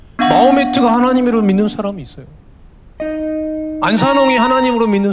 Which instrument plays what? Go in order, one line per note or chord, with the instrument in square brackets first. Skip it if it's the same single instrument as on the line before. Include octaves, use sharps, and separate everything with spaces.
[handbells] B3 D4 F5 F#5 C#6
[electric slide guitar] D#4 D#5
[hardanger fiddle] A#5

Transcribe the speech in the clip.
마호메트가 하나님으로 믿는 사람이 있어요. 안산홍이 하나님으로 믿는